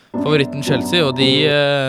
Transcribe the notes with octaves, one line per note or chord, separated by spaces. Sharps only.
F#2 F#3 B3 D4
F#2 F#3 B3 D4
B2 G3 C4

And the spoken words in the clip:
favoritten Chelsea, og de